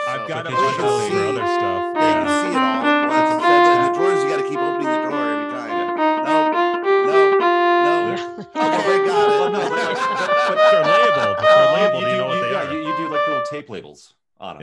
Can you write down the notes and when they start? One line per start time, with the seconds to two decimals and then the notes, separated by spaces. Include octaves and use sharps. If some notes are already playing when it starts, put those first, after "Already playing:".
Already playing: D5
0.53 C5
0.82 G#4
1.10 G4
1.39 F4
1.96 D#4
2.25 D4
2.54 C4
2.83 D4
3.11 D#4
3.40 F4
3.97 G4
4.55 F4
4.83 D#4
5.11 D4
5.69 F4
5.98 D#4
6.26 D#4
6.54 F4
6.84 G4
7.12 G4
7.41 F4
8.56 D#4
8.84 G4
9.13 G#4
9.70 B4
9.99 C5
10.27 D5
10.56 D#5
10.84 D5
11.42 D#5
11.99 D#5
12.29 D5
12.86 C5
13.14 D5